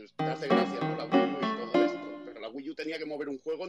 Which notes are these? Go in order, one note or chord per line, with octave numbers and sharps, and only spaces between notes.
D#3
G3 A#3 C#4 F#4
D#3
G3 A#3 C#4 F#4
A3
D4 F4